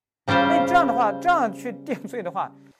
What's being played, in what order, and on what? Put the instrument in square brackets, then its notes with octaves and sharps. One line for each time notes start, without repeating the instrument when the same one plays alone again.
[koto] C#3 G3 F4 G4 C5